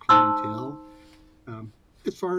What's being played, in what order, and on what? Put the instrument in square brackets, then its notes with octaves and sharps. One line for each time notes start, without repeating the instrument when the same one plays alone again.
[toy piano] D#4 C5 A5 C6 E6